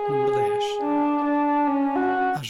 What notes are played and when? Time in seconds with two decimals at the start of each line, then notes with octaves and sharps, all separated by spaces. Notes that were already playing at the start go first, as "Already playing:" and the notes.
Already playing: G#4
0.82 D4
1.24 D4
1.67 C#4
1.95 F#4